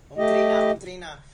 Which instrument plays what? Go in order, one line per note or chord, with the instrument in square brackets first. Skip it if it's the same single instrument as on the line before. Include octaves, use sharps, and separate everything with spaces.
[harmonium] A3 G4 D#5